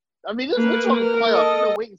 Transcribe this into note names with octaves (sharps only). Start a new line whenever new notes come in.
A#3 B4
A#4
A4 D#5